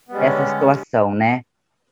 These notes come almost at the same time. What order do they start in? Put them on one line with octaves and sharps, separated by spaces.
B3 G3 G#3 C#4 D3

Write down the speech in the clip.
essa situação, né?